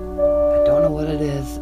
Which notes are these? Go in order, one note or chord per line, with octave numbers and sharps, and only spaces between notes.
D5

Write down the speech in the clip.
I don't know what it is.